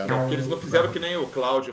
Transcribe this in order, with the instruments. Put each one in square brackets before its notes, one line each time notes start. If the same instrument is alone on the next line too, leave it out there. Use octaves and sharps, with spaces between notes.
[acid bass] C3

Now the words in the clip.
é. porque eles não fizeram que nem o Cláudio